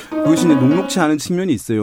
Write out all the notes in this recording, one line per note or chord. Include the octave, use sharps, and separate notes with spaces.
D#4
C#4
B3
C#4
C#4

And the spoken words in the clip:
그것이 이제 녹록치 않은 측면이 있어요.